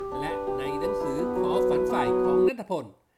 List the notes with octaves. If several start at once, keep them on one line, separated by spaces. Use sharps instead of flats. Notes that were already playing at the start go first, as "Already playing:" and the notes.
Already playing: G4
D4
B4
G4
D4
B4
E4
B3
F#3
B4
E4
B3
F#3
F#3